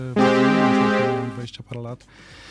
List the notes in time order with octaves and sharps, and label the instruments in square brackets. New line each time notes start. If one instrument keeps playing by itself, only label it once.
[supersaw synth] G#3 C4 G4